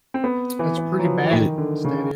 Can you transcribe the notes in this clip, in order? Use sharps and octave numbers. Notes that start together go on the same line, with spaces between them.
C4
B3
E3
E3
F#3
F3
E3
D#3
D3
C#3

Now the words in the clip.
That's pretty bad. You- Stadia.